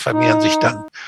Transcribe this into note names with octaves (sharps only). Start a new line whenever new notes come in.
D#4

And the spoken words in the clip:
vermehren sich dann.